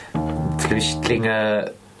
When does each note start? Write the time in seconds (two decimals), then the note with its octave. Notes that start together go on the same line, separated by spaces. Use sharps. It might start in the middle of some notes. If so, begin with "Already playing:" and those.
0.14 D#2
0.37 D#3